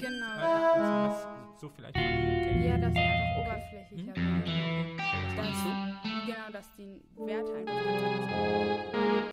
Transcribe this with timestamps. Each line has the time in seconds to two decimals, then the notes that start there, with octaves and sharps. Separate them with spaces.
0.02 G6
0.40 E4
0.77 G#3
1.95 D#1 D#2 F4 F#4
2.51 A#1 E2 G2
2.96 D#5 F5
4.17 F2
4.48 E3
4.99 G4
5.13 F#2
5.43 G3
6.04 A3
7.18 A3 D4 A4
7.67 C3 F3 G3 G#4
8.29 F2 G#2 G#4
8.94 F#1 D#2 G#3 A#3 G#4